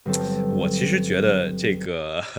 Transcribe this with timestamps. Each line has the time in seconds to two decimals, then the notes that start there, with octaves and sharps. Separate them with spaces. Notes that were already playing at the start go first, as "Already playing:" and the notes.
0.06 G1 F#3 C4 A4